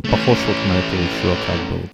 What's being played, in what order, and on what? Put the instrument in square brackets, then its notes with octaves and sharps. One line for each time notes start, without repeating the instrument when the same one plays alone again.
[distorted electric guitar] A3 C#4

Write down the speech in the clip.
похож вот на этого чувака был,